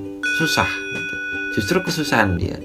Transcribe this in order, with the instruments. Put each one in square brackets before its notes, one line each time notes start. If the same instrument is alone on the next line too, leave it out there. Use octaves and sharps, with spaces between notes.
[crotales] F#6 D#7